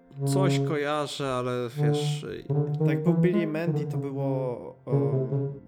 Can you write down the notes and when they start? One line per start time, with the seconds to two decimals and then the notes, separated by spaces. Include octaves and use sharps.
0.15 C#3
1.74 D3
2.49 C#3
2.53 D3
2.80 D#3
3.06 E3
3.33 G#3
3.67 D#3
3.73 D3
3.92 C#3
4.12 C#3
4.92 C#3
5.12 C3
5.31 C#3